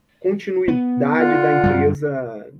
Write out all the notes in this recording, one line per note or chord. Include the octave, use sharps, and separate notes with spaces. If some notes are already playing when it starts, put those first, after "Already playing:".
B3
D3 F4 F#5
F#2 G3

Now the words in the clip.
continuidade da empresa